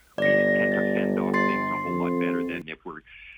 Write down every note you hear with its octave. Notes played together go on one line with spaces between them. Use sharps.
G1 D5 A#6
A6
C6 A6 C7
F2